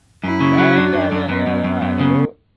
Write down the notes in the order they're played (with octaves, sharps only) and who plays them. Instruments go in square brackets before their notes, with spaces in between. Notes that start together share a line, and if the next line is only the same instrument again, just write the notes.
[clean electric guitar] F#2 [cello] E4
[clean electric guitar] C#3
F#3
[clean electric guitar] F#2 [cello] D4
[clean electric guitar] F#2
F#2
[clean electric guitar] F#2 [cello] B3
[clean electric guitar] F#2
F#2
F#2
C#3